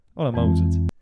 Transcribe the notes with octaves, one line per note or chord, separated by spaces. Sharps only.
F2 E3 G#3 C4 F4